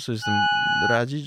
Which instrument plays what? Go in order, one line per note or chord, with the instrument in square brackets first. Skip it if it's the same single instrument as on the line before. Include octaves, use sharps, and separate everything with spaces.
[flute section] G#5 [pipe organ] F#6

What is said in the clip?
sobie z tym radzić,